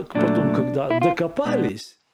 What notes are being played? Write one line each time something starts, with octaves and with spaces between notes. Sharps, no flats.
A#2 F#3 A3 D4
E4
F4
B2 G#3 B3 D4